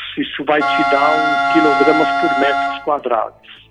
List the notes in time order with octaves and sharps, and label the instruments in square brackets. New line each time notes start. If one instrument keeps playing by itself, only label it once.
[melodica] C#4 F5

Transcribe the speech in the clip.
Isso vai te dar um quilogramas por metros quadrados.